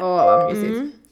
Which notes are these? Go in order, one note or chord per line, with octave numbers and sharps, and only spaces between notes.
C5 F5 D6